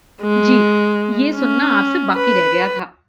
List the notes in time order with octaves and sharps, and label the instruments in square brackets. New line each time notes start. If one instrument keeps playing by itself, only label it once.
[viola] G#3
C#4
B4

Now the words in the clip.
جی یہ سننا آپ سے باقی رہ گیا تھا۔